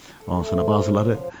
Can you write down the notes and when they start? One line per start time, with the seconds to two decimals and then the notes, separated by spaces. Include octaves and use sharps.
0.20 A4
0.35 A3
0.52 C5
0.67 A#4
0.82 F#2
1.00 F5
1.14 F3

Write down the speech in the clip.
Ondan sonra bazıları